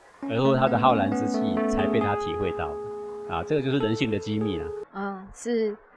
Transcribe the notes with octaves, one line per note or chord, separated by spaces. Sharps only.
C#4
A3
B3
C#4
B3
A3
A3
G#4
G#4
A4
G#4